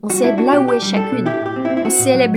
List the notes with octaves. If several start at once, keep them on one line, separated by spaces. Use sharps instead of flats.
G3 F#4
D4 E4
D4 F#4
B2 G4
D4 G4
G3
D4 A4
B2
E4 G4
A2 G4
C4
E4
C4
E4
C4 F#4
A2
F#3